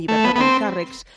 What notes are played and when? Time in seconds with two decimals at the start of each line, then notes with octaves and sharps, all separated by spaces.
0.08 A3
0.24 B3
0.36 B3
0.40 C4